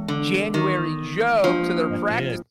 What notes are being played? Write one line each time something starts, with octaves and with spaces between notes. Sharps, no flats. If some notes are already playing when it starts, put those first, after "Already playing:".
Already playing: E3 G#3 B3
D3
D#3
F3 A#3 D4 F4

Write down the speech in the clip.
January Joe to their that practice did.